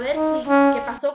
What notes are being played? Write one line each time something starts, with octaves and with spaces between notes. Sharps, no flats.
D#4
C#4